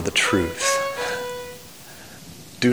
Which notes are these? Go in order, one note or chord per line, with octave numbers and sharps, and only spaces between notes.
B4
C#5
B4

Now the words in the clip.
the truth. Do